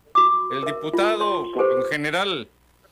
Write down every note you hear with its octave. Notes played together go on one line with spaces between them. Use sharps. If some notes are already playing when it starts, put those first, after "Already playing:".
F#4 D6
A#4 E5
F4
C#5 C6
G4 A4 B4 C5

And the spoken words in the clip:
El diputado en general